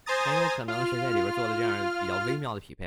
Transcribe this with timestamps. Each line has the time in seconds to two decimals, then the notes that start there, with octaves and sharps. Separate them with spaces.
0.06 C5 G#5 A#5 D#6 A6
0.68 F4 F6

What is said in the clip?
很有可能谁在里边做了这样比较微妙的匹配。